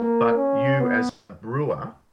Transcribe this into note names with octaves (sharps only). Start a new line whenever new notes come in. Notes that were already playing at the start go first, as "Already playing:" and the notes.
Already playing: A#3
C#4
B3